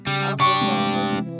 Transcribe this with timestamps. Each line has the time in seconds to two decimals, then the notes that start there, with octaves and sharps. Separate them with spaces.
0.07 C#3 G3
0.40 D4 G4 C#6
0.61 G#3 A3 C4